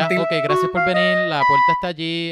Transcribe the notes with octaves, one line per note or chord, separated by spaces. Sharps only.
E5
F#4
F5
D#5
B5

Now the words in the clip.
sentir. Ok, gracias por venir. La puerta está allí.